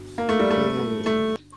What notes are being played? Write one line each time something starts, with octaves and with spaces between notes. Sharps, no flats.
A#3
A3
G3
A3
A3